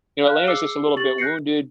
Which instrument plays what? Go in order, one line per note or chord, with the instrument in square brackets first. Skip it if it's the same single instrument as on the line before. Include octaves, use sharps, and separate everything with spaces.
[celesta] F5 F6 F#6
G#4 D6 E6 C7 C#7 G7
G4 C#6 A6 F#7
F#6 G6 A#6 C7 C#7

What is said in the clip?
You know, Atlanta's just a little bit wounded.